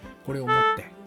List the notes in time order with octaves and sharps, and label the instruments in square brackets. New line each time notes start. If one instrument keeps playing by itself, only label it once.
[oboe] A4